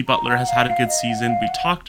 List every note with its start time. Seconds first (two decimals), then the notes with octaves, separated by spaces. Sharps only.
0.08 A#5
0.28 F#5
0.48 F5
0.68 F5
0.88 D#5
1.08 F#5
1.28 F5
1.48 F#5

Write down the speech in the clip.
Butler has had a good season. We talked